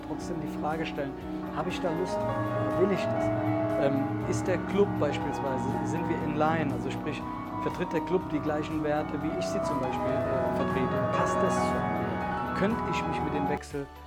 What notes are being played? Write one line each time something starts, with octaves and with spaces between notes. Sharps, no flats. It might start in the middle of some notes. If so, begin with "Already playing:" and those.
Already playing: D#2 D#3 F#3 C#4
F#3
D#3
D#2
C#4
F#3
D#3
D#2
C#4
G#3 A#5
A#2 D#5
B1 C#5
B1 D#5
G#3 D#5
A#2 E5
B1 F#5
B1
E5
G#3
A#2
B1
B1
F#3
A#2
B1
B3 G#5
A#5
F#3 G#5
A#2
B1 A#5
B3
F#3
A#2
B1
B3
D#3 C#6
B5
F#2
C#6
G#1
B5
G#1 A#5
D#3
F#2
G#1
G#1
D#3
F#2 F#5
G#1
E5
G#1
B2 B5
E2 G#5
D#5
E1 E5
F#3 D#5
B2
C#5
E2
E1 D#5
F#3 C#5
B2 D#5
G#5
E2 F#5
E1
F#3
F#3 G#5
F#6
E6
B2
C#6
E2 B5
E2 B5
G#5
F#3
F#5
B2 G#5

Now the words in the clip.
trotzdem die Frage stellen, habe ich da Lust drauf? Ja? Will ich das? Ähm, ist der Club beispielsweise, sind wir in line? Also sprich, vertritt der Club die gleichen Werte, wie ich sie zum Beispiel äh, vertrete und passt das zueinander? Könnte ich mich mit dem Wechsel